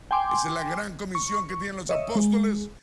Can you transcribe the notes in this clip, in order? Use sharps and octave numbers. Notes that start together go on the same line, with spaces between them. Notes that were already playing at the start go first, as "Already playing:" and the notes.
G5 G#5 C6 D6
C#6
C#5 D#5 E5
G#3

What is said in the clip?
Esa es la gran comisión que tienen los apóstoles.